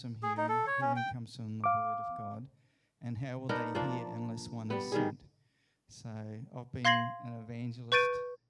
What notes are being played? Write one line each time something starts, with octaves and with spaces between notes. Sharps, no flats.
G#4
D#4
A4
C#5
C#4
G5
F5 D6
B3 D4 D#4 A#4
F3 A#3 D4
G3 B3
D#3 G3 G#4
F5 C6 G#6 A#6 C7 F#7
B4 C#6 G6 A6 D7 D#7